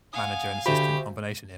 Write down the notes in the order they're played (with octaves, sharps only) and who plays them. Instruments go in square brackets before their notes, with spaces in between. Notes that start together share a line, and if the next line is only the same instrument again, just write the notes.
[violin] F5 G#5 [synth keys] F#5 D#6
[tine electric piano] D3 B5 [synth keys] F#4 C5 E5 [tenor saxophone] G4